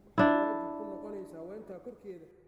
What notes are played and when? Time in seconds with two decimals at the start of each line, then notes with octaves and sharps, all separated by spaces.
0.18 D4 E4